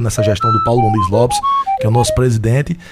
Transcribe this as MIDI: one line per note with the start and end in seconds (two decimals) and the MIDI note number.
0.17 0.32 75
0.40 0.67 88
0.76 0.96 79
0.97 1.06 84
1.12 1.24 71
1.29 1.39 80
1.43 1.61 85
1.66 1.78 79
1.79 1.89 72
1.94 2.03 80
2.06 2.14 75